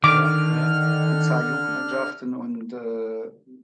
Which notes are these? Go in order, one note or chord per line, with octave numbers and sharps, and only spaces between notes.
D3 D#3 D6 F6